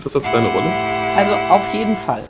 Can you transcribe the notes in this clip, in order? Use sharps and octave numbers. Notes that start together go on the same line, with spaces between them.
A2 E4 G4 F#5 C6